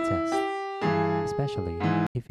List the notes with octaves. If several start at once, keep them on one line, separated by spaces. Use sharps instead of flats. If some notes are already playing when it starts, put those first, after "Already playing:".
Already playing: E4
G4
G2 E3 G#4
G#2 E3